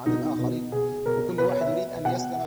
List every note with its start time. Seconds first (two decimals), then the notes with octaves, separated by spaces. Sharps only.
0.06 B2 D#4
0.39 B2
0.72 B2 G#4
1.05 B2 A#4
1.38 B2 B4
1.50 C#5
1.61 E5
1.72 B2
2.05 B2 F#5